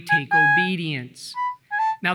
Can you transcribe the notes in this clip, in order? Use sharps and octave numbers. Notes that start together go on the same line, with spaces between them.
G#5
G#5
B5
G#5
A5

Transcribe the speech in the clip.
take obedience. Now,